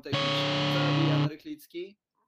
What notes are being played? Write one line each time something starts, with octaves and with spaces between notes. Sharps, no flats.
D3 C#5